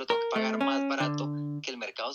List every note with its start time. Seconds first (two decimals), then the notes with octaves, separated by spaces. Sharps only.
0.10 A#4
0.36 A3
0.61 C#4
1.00 D3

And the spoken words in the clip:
lo tengo que pagar más barato que el mercado,